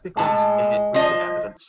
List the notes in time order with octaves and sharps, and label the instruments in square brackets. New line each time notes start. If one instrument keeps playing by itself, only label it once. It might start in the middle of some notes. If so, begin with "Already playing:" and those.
[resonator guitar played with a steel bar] A2 A5 [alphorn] G#3
[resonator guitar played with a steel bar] F3 D#5